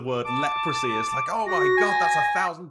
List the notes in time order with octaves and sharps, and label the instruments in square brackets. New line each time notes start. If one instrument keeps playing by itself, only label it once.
[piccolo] A5 [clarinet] D6
[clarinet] F#4 [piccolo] A#6
[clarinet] G#5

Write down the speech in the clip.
word leprosy, it's like, oh my god, that's a thousand